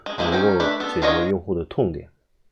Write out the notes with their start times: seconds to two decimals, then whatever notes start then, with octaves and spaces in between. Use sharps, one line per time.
0.06 G#3
0.18 D#3 E3 G#3 A#3 C4
0.32 C#4 D#4 G5
0.60 A3 D4 B4
0.80 B3 A4
1.02 D4 F4 F#4 C#5 D#5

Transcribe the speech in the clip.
能够解决用户的痛点，